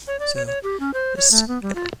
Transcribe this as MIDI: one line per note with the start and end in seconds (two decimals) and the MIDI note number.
0.07 0.19 73
0.19 0.34 74
0.35 0.42 73
0.47 0.59 73
0.63 0.79 67
0.80 0.91 61
0.94 1.14 72
1.17 1.29 73
1.31 1.46 57
1.48 1.60 59
1.62 1.73 55
1.75 1.87 65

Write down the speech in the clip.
So just